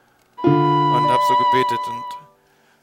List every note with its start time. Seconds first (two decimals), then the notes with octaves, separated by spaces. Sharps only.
0.44 D3 F4 B5
1.03 D5